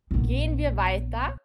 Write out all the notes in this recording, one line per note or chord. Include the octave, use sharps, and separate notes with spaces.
A#1 B3